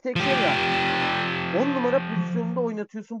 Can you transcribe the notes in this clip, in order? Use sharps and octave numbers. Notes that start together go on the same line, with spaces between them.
F3 G4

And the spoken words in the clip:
Teixeira 10 numara pozisyonunda oynatıyorsun